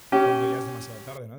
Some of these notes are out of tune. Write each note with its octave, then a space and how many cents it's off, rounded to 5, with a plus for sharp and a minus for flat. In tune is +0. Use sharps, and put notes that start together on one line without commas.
C#4 +0 G4 -25